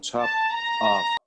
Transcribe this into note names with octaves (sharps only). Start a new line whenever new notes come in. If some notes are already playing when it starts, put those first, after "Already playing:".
A5
A#5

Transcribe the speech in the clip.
top of